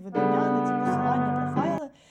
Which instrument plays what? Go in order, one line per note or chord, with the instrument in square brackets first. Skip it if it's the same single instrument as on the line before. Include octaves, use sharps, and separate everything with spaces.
[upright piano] C#3 G3 D4 A4 [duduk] B3
[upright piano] G1 G2 D3 F#3
E3 G3 C#4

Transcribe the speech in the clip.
видання, на ці посилання, профайли.